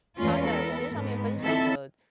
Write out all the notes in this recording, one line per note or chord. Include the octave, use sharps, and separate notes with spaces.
E2 E3 G#3 A3 C#4 F4
B3 A4 A#4
G#2 B3
D#3 F3 C4 E4 A4 E5